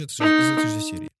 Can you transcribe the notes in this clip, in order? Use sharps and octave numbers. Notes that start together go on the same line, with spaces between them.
D#4